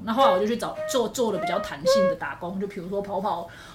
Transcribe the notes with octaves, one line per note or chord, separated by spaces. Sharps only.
C#5
D#5
D#5
F5
D#5
C5
C#5